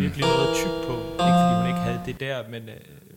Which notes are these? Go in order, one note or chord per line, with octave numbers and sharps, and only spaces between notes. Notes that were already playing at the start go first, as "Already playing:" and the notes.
E3 A#4
F3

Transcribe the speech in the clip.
virkelig noget tyk på. Ikke fordi hun ikke havde det der, men, øh,